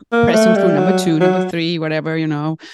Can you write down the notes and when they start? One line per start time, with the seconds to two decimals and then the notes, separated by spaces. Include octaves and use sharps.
0.13 A#3
0.34 A3
0.56 G3
0.77 F#3
1.21 F#3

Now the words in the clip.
pressing through number two, number three, whatever, you know.